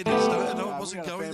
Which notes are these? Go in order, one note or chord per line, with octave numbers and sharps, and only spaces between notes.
A3 B3 G4